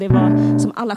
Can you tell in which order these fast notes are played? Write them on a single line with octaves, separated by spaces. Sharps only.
B2 B3 A3 D4